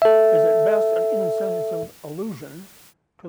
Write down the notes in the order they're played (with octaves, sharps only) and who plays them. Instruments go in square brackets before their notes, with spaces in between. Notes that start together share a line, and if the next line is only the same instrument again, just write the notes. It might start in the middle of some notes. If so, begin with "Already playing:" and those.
[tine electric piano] A4 E5